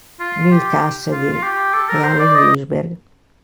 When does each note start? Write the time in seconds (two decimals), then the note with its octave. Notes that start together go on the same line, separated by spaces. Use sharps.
0.20 F4
0.51 G4
1.12 F4
1.32 F4
1.43 G4
1.74 A4
1.89 A#4
2.04 C5
2.19 D5
2.35 D#5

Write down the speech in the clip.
Neil Cassidy e Allen Ginsberg,